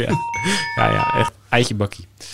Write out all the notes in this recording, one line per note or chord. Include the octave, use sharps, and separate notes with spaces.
A#5
C#7
A6
D#6
A#5